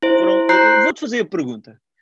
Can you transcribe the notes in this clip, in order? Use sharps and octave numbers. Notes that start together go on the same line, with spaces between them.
E4 C5
C5 A#5 F#6 G6 C7